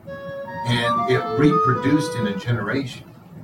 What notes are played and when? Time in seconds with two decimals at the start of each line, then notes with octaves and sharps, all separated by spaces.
0.06 C#5
0.46 A#5
0.83 D6
0.97 F5
1.12 A4
1.50 D#6
1.74 B4